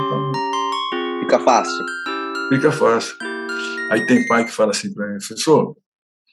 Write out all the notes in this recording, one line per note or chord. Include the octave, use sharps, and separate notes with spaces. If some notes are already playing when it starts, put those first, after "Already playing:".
Already playing: C#4 G4 C6
A#5
C6
C#6
C4 F4 G#4
E6
F6
G6
C#4 E4 G4 E6
F6
A#3 E4 G4 G6
F6
A#6
A#6
C7
C7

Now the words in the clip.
então. Fica fácil. Fica fácil. Aí tem pai que fala assim para mim, professor,